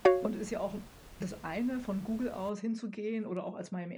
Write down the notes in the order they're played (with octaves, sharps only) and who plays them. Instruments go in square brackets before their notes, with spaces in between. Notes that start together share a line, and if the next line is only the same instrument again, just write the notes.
[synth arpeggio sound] F#4 C#5 F5